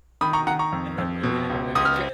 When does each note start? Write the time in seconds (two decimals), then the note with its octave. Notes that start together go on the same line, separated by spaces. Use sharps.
0.21 D#3 B5 D#6
0.33 A#5 C#6
0.47 D#3 F#5 A#5
0.59 A#5 C#6
0.73 F2
0.98 F2
1.23 B2
1.50 C#2
1.75 C#2 D#6
1.85 F6